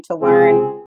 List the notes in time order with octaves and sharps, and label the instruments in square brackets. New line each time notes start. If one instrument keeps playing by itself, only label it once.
[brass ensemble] C#2 C3 C4 G#4